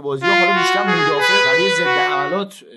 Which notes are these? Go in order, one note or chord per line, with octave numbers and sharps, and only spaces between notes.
F4
F#4
G#4
B4
B4
F#4